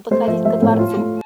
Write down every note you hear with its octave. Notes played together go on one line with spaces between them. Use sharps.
A3 C5
F3 E5
A3 E5
A2
F4
A3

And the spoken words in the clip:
подходить ко дворцу,